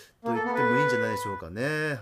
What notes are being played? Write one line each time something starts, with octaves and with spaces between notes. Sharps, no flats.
A#3
A4
B3
B4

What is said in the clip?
と言ってもいいんじゃないでしょうかね。